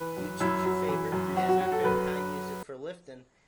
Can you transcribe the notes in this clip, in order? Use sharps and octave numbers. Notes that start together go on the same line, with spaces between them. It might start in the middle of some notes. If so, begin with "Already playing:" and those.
Already playing: E3 B4
F#2
F#2 E4
F#3
E3
F#2
F#3 F#4
F#4
F#3 F#4
A4
F#2 B4